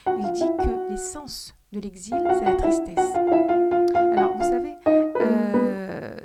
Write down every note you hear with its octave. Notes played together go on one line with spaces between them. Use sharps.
F#4 F#5
F4 F5
E4 E5
F#4 F#5
F4 F5
F5
F#4 F#5
F#4 F#5
E4 E5
F#4 F#5
F4 F5
F5
E4 E5
F4 F5
F4 F5
F4 F5
F#4 F#5
F4 F5
D#4 D#5
B4
A#3 A#4
B3 B4